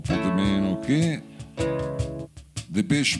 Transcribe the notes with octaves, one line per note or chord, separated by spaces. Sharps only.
A3 C#4 E4
C#3 E3 G#3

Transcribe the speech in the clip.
po' di meno che Depeche